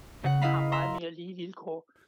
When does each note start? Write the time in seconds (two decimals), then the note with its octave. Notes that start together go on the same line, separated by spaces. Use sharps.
0.23 C#3 F#5
0.42 E4 A#4 D#5 F5 B5
0.72 E5 A#5 C6